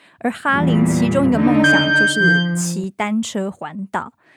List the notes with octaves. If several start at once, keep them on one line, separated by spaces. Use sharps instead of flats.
E2 A#2 G3
D3 D#4
G6
F3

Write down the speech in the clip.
而哈林其中一个梦想就是骑单车环岛。